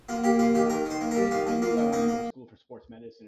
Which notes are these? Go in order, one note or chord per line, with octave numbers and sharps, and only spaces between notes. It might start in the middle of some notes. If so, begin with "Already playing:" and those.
A#3 F4
A#3 G4
A#3 F4
D#3 G4
D#3 A#4
D#3 C5
A#3
A#4
G3
D#3 F4
A#3
A#3 F4
D#3
A#3 D#4
A#3